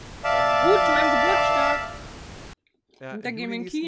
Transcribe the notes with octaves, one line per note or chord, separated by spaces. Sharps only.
D5 E5 F5 A5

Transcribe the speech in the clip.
Dann im Gut, Juli zu meinem Geburtstag. Jahres, ja, dann gehen wir in Kino.